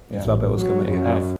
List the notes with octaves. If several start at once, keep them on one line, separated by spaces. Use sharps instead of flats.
A1
F#3
F#2